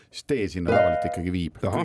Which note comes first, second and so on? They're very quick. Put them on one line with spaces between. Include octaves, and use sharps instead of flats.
B4 F5 D#5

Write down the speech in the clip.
siis tee sinna tavaliselt ikkagi viib.